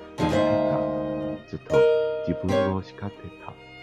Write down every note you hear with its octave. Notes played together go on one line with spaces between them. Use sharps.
D3 F3 G#3 D4 D#4
D2 G#3 A#3 D#4 C5 E5
A#4 D#5
C4 G4 A#4 C5 C#5